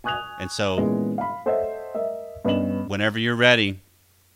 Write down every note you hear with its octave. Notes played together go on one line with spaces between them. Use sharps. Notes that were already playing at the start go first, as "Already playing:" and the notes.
G#5 C#6 D#6 F#6 G#6 F7
A#2 E3 G#3 B3 C#4
F5 B5
A4 C5 C#5 D#5 E5 F#5
A#4 D#5 E5
G2 B3 C#4 D#5 E7 F#7